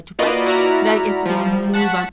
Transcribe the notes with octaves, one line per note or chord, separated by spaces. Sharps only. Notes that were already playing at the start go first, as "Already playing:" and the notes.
A#3 F4 F#4 B4 D5 D#5
E4 F#4 D5 A#5 F6 B6
F3 G3
F#5 A5 C#6 F#6 B6